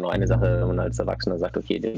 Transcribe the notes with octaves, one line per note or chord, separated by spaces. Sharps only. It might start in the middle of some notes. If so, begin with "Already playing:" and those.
B1 A#2